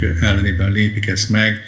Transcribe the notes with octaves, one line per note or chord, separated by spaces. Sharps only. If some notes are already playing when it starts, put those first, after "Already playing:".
Already playing: E2
G#2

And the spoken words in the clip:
ellenében lépik ezt meg.